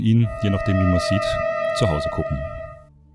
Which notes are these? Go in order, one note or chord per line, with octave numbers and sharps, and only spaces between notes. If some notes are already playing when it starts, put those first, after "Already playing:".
D#5 E5